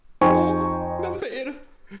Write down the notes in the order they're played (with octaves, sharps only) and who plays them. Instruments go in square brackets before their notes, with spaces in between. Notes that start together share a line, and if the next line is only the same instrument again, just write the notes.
[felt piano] F2 D#4 C5 G5 G#5 C#6